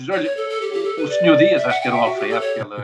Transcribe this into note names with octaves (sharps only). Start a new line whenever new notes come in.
C#5
C#5
A4
A4
G4
G4
A4
B4
D5
E5
F#5
G5
E5
F#4
G4
A4
C#5